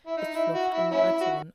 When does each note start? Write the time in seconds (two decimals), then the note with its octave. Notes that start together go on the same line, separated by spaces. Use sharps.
0.06 E4
0.17 D#4
0.35 E4
0.54 F#4
0.73 E4
0.92 C#4 E4
1.21 F#4